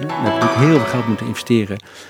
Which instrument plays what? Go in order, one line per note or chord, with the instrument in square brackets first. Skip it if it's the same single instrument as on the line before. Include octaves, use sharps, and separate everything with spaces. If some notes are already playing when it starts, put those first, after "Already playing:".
Already playing: [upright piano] F#4 C#5
[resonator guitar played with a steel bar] E3 [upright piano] A5
[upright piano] A5
[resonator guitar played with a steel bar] E4 [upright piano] B5
[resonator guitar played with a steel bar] B2 [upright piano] D6
[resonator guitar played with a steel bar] A3
F#3
B2